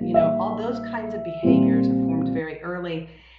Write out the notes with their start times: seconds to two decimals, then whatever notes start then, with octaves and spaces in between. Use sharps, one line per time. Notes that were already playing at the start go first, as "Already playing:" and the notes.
Already playing: A#2 G3 A#3 D#4
0.14 E5
1.43 A#2 G3 C4 F4